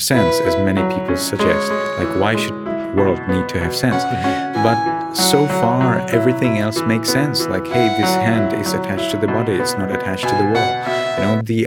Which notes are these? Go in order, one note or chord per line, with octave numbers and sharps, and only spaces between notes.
E4 B4
E4
F#3
C#4
G#3 C#5
G#3
E3
G#3
E4
B2
B3
B2
C#4 F#5
C#4 F#5
E3 G#5
E3
F#3 F#5
F#3
F#3
E4
E4
E3
B3
E3
E4 F#5
F#3
E4
F#3
E4
B2
B3
B3
B2 G#5
B2 F#5
B2 E5
B3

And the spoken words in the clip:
sense, as many people suggest. Like, why should world need to have sense? Mm-hmm. But so far, everything else makes sense. Like, hey, this hand is attached to the body; it's not attached to the wall. You know, the